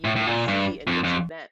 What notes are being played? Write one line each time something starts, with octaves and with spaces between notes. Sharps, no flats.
A2
A2
A#2
G2
F2
F2